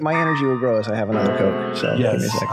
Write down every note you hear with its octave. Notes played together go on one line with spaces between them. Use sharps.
A#5 C6 D6 D#6 A6 A#6
F#2 B2 G#3 A3 C4 F#4
F#6 G6 E7 F7
A5 A#5 C6